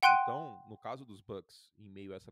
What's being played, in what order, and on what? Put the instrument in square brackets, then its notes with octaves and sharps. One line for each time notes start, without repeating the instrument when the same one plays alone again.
[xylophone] F#5 G5 C6 F#6 D7 D#7